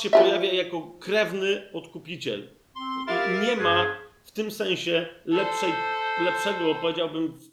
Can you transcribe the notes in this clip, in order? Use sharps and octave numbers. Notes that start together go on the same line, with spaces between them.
F3 G4 E5
C4 C6
E4 G4 A#4 F5 A6
G2 B3 C#4 G#4 B4
A4 C5